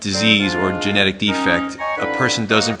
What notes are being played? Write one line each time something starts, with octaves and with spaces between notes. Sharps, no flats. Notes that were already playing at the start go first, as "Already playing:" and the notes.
D3 F#3 C4
G#2 D4 F4
D#3 C#4 D#4 A#4
C#5 D#5 G5 G#5 A#5 C#6
F2 D3 C#4 D#4 B4
B2 A#3 D#4 F#4